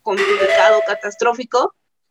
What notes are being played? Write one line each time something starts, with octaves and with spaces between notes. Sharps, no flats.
G4
G#4
D5
E5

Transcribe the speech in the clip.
complicado, catastrófico,